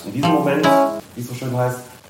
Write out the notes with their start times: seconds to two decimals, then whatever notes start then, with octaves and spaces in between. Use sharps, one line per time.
0.23 F3 G3
0.63 G#3 C#4 E4